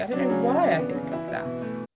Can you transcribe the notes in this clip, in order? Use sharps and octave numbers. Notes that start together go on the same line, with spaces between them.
F#3 D4
C#3
C#3
F#3 D4
E3 B3
F#3
C#3 E3
E4
E4
B2
A3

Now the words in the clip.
I don't know why I think like that